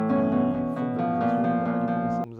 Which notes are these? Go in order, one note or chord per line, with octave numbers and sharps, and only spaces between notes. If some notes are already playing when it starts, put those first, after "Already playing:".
Already playing: A2 E3
B2 C#4
B2
B2
B2
F3
A#2
F3
A#2
F3